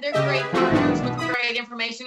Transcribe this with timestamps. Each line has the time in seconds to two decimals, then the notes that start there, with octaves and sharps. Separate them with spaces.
0.12 C#3 G4 D#5 E5
0.34 G#4 B4
0.53 E3 F3 A3 C4 F4 F#4
0.70 B1 G#2 D#3 E3 B3 D4
1.02 B2
1.17 E4 B5 D#6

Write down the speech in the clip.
They're great partners with great information.